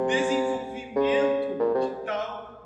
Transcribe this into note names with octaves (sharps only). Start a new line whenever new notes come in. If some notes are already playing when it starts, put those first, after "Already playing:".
Already playing: C3
C#3
A#2
C3